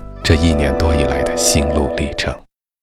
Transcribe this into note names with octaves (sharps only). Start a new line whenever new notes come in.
F2 B3 E4 D5